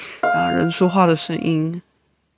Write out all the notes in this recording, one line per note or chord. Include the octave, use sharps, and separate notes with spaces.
F5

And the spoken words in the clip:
啊人说话的声音，